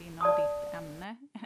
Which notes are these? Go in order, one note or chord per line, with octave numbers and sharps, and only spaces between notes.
D5 A5 D#6